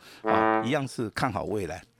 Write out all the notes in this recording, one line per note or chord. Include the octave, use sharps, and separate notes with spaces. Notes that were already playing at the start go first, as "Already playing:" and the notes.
A2